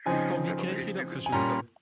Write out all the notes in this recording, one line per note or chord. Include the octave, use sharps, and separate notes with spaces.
C#3 F3 C4 D#4 G#5
G#5
A#2 G3 C#4 A#5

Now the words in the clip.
Van wie kreeg je dat verzoek dan?